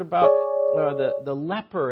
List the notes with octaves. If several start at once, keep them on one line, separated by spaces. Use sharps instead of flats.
G#4 C#5 D5